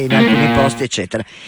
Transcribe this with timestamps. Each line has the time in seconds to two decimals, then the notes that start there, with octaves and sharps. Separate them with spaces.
0.12 A2
0.20 A#3
0.28 A2
0.36 A#2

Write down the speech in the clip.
in alcuni posti, eccetera,